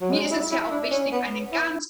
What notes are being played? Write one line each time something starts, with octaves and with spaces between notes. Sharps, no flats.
F#3
G#3
E4
E4
D4
C#4
B3
E4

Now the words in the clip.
Mir ist es ja auch wichtig, einen ganz,